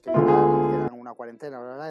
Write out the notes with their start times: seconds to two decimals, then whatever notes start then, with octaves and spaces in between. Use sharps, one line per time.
0.07 E4
0.14 D2 D3 G#3 B3 F4
0.28 G#4